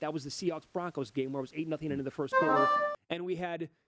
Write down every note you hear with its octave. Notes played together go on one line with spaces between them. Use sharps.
C5
D#4
C4
D5